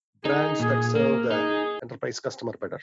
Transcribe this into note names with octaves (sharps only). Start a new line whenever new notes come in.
D#4 G#4
A#2 G#4
A#3 A#4
D#4 G#4